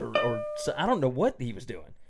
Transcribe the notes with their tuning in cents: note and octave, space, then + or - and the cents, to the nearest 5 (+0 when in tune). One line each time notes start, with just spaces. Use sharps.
D5 +40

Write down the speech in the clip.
or or I don't know what he was doing.